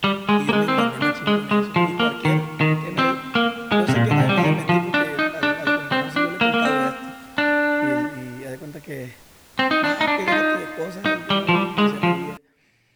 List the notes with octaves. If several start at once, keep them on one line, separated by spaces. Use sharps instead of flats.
G3
G#3
A#3
G#3
C4
A#3
D4
G#3
G#3
F3
A#3
D#3
D#3
C4
A#3
G#3
C3
A#2
D3
C3
G3
F3
D#3
F3
D4
D#4
D4
D4
C4
D4
A#3
A#3
C4
D4
C4
D#4
D4
D#4
D4
F4
D#4
D#4
G3
F3
G3
G#3
F3